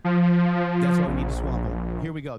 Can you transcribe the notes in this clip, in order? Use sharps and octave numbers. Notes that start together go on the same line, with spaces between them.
F3
A#1